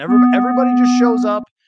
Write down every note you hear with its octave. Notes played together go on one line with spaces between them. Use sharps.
B3